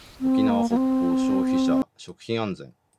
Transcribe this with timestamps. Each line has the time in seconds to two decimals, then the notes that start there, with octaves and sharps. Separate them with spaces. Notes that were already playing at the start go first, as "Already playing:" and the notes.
0.21 C4
0.49 A#3
0.70 A#3
0.77 C4